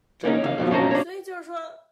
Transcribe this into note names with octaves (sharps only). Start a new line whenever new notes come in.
E3 A#3 C#4 D#4
C#2 E5 F5
F2 B2 F3
F#2 C#4 C5 A5 A#5
D4 C#5